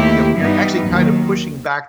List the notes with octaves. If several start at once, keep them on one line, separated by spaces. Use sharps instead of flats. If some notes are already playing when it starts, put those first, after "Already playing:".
Already playing: D#2 D#3 A3 E4 G4
G2 E3 G3 B3 D#4
D#2 D#3 F#3